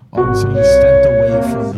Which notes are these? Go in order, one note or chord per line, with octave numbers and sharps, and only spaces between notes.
G#1 F#4
C2 C#5
C3 A#3